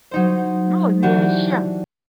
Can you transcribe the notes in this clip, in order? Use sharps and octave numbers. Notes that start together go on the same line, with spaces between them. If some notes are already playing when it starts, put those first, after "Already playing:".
F#3 D#4 C5
E3 D4 F#4 G4